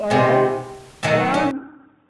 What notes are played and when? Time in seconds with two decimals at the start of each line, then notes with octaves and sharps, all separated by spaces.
0.10 C3 D#3 G#3 B3 F4
1.03 D#3 F#3 A3 D#4
1.34 C#4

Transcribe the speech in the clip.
أو أو. الآن